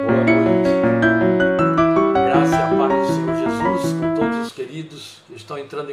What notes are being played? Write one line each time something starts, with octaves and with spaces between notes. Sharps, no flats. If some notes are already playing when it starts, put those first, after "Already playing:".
Already playing: C#4
A#2
E4 C#7
F#3
C#4
A#2
E4 G6
F#3
C#4 F#6
E3 E6
E4 D6
G3 C#6
C#4 F#5
E3
E4 G5
G3
C#4 A#5
E3
E4
A#3
A#5
C#4 B5
E3
E4
A#3